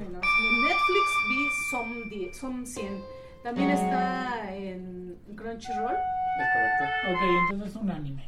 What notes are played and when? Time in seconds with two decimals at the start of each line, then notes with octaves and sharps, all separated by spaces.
0.23 D6 D7
2.76 C5
3.56 F#3 G#3 C4 F#4
5.67 F#5
6.40 A5
6.80 A4
7.14 C6